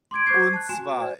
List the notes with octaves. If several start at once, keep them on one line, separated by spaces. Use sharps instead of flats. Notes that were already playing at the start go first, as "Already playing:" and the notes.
C6 D6 G#6 D7
C5 C#6 D6 G6 G#6 C7
A5 F#6
F#4 G#5 E7
C5 D5